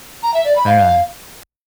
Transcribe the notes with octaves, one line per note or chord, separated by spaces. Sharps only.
A#5
E5
D5
B5
F5